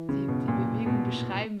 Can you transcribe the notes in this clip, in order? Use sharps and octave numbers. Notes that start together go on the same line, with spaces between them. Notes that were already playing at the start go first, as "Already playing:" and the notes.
Already playing: E3
C#3
B2
A#2
B2